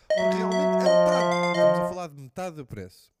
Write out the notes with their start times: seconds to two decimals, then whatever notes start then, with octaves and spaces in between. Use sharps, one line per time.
0.10 D#5
0.17 F#3 E5
0.52 E5
0.86 F3 D#5
1.12 D#5
1.20 E5
1.32 F5
1.43 F5
1.54 F3 D#5